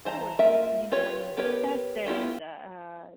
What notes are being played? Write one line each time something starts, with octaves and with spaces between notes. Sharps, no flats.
E3 C5 A5 A#5
A#3 F4 A#4 E5
F4 G4 B4 C#5
B3 G4 A#4 B4 C#5
B3 E4 F4 G4